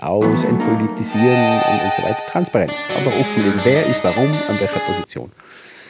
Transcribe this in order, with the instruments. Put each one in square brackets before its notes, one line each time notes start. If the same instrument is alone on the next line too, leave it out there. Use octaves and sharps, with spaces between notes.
[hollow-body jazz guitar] D#2 E3 F#3 B3
F#3 A3
A#3 D#4
[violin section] G#4 D#5 F#5 G5 A5
[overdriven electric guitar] D4
F#3
G#3
G2
D4
D#4
D4
D5
D4
G#4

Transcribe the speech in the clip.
aus, entpolitisieren und, und so weiter. Transparenz. Einfach offenlegen, wer ist warum, an welcher Position.